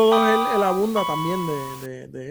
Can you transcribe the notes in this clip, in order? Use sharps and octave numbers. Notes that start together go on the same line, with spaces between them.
G5 B5 D6 D#6
B5 C#6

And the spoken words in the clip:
2 él, abunda también de,